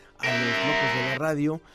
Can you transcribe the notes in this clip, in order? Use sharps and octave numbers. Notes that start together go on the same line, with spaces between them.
A#4 E5